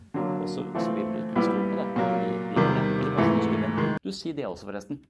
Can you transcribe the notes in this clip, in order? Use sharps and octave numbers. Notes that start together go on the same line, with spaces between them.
D3 F#3 A#3
E3 A3 C4 F4
A#2 G3 B3 E4 G4
A#2 F#3 A#3
E2 C3 D#3 G3
G#2 E3 A3
D#3 G#3